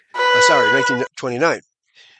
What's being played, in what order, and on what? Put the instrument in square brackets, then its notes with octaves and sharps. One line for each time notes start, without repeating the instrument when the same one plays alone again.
[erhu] B4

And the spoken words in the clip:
uh, sorry, 1929.